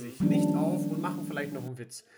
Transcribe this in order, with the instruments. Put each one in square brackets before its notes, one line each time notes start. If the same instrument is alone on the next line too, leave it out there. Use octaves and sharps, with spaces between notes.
[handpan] D#3 F3 G3 A#3 C#4 D4